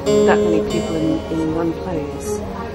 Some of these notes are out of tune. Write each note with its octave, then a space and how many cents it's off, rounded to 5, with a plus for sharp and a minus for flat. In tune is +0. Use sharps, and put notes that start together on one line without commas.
G#3 +10
G#3 +45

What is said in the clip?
that many people in, in one place